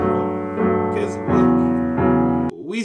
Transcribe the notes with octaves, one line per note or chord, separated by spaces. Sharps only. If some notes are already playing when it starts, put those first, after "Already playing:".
Already playing: G2 F#3 A3
G2 F#3 A3
E2 C#3 F#3
E2 C#3 F#3